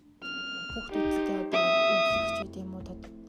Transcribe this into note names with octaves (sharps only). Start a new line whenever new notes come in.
F6
D#4 G4
E5 D#6